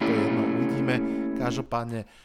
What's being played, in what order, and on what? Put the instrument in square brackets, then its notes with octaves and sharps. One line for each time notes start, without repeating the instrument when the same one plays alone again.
[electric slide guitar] A3 A#3 C#4 E4 G4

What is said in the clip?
to je jedno, uvidíme. Každopádne